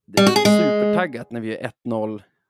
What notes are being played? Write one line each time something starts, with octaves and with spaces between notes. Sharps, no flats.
G3
F#4
G#4
G#3